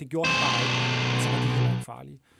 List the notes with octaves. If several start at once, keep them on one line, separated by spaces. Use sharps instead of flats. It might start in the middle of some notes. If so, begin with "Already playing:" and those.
B1 C5